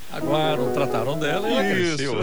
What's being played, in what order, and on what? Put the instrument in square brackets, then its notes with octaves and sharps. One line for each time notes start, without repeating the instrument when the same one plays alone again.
[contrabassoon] E3 [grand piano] D#4
[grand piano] E4
[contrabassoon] D#3 [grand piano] D#4
[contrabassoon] C#3 [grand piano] F#4
[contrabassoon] B2 [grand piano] B3
[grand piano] G#4
[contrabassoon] B2 [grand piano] F#4
[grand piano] F#4
G#4
[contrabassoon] C#3
[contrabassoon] D#3 [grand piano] E5
[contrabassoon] C#3 [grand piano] F#5
[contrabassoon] B2
[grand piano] G#5
[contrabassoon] G#2 [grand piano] E5
[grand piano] F#5